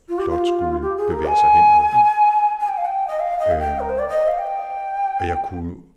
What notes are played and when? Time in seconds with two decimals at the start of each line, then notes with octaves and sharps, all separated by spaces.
0.08 F4
0.18 G4
0.29 F4
0.82 G4
0.97 G#4
1.11 A#4
1.27 G#5
2.60 G#5
2.68 G5
2.77 F5
2.85 G5
3.07 D#5
3.19 F5
3.39 D#5
3.51 F5
3.59 G5
3.79 A#4
3.89 C5
3.98 D5
4.08 D#5
4.27 F5
4.38 G5